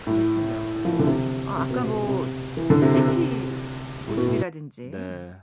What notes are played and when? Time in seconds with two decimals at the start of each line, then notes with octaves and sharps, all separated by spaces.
0.07 A2
0.85 F3
0.93 E3
0.99 D3
1.07 C3
1.57 C3
1.70 B2
1.82 C3
2.07 C3
2.57 E3
2.70 D3
2.82 C3
2.95 C3
3.08 C3
4.08 A2
4.17 B2
4.26 A2